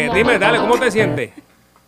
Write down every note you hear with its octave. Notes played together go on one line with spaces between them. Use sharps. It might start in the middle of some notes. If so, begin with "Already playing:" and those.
E2 F3 A#3 C5 A5
A#3 C#4 D4 G4 A4 C#5
D#3 G#3 A3 D4 D#4 F4
B3 C4 D#4 F4 A4 B4
B2 D3 E3 D4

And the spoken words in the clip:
somos. Dime, dale, ¿cómo te sientes?